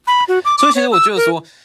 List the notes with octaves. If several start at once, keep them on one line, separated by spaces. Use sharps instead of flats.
B5
F#4
D6
D6
C#5
E6
A#4